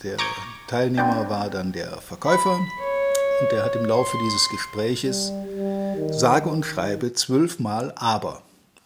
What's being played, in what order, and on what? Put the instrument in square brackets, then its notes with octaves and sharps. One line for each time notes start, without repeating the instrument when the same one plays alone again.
[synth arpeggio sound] A#5 C#6 D6 G6 G#6 D7
B3 C4 D4 D5 G5
[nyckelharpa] B5
C#5
C6
[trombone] G3
G3
D#3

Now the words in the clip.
der Teilnehmer war dann der Verkäufer und der hat im Laufe dieses Gespräches sage und schreibe zwölfmal aber